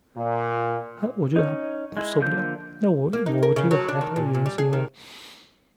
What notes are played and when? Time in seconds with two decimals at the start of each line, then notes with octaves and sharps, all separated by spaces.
0.17 A#2
1.36 C#4 D#4
1.97 G#3 E4
2.20 D3 F3 A#3 G6
3.13 A#3
3.26 D#4
3.43 A#4
3.56 C#3
3.71 F#3
3.89 D4
4.01 D#3
4.16 A#2
4.34 A#2
4.46 G3
4.58 G#4
4.73 D#3